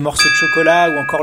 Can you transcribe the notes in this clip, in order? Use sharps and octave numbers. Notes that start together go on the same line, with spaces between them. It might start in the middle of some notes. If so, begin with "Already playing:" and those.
D#6 G#6 D7 E7